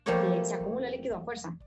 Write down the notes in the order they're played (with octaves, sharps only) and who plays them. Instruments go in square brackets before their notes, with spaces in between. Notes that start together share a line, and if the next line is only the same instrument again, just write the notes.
[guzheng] F3 G3 A3 A#3 A#4 C#5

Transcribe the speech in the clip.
eh, se acumula líquido a fuerza.